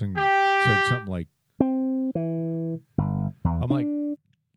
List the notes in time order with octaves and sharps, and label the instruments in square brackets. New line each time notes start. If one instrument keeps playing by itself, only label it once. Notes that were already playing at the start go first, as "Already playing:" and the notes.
[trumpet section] G4
[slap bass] C4
E3
G1
E2
D4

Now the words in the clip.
and said something like, I'm like,